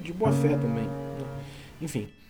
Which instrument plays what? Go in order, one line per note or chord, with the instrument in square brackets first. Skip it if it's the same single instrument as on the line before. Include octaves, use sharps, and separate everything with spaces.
[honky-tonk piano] C#3 A#3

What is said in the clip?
de boa fé também. Né? Enfim,